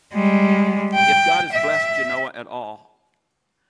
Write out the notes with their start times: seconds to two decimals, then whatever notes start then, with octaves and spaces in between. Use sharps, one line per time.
0.14 G3 G#3
0.95 G5
1.52 E5